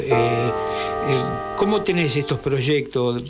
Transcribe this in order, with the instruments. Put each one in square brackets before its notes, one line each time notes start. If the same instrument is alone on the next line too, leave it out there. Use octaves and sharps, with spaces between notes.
[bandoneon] G#2 G4 D#5 [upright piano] F4 A4
[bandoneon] G4 G5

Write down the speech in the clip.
Eh, ¿Cómo tenés estos proyectos?